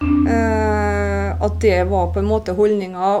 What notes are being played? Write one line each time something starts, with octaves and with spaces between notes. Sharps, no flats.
E2 C4 D4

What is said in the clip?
Uh, at det var på en måte holdninga.